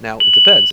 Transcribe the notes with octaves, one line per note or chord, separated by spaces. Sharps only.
F#7
F#7
F#7